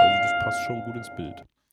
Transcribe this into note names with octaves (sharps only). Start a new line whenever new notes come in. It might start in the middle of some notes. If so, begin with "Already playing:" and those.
Already playing: F5